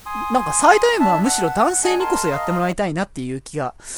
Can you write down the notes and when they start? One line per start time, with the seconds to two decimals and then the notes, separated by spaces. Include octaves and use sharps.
0.06 G#5 C6 D#6
1.00 D4 E5 A5
1.24 F#5
1.84 D4 G#4 D#5 G#5
2.00 A#4 A5 C6
2.31 D#5 F5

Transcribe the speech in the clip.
なんかサイド M はむしろ男性にこそやってもらいたいなっていう気が、